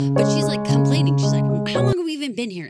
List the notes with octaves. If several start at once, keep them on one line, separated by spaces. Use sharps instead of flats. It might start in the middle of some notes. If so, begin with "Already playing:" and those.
Already playing: C#3
G#3 C#5
G#3
C#3
C#3
G#3
G#3
B2 C#5